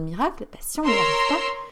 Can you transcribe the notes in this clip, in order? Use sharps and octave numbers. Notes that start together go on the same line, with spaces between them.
A#4 C#5 A#5 C6 E6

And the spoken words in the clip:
miracles, bah, si on n'y arrive pas,